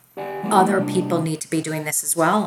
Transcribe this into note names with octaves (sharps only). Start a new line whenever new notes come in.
G4 D5 F#5 G#5
F#3 G#3 A#3 F4 G4
C3 G3 D4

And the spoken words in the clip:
other people need to be doing this as well.